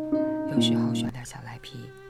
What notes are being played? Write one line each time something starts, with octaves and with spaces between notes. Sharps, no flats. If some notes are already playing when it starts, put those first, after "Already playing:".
Already playing: D#4
D#4
A#2